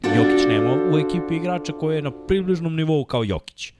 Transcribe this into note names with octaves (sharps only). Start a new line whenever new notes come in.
D4 F4 F#4 A4 C5 D5